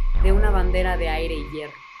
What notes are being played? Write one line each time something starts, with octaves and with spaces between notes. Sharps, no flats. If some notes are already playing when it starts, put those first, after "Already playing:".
F#1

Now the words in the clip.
de una bandera de aire y hierro,